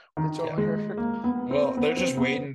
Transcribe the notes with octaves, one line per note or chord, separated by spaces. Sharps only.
D#3
G#3
A#3
B3
C4
B3
C4
B3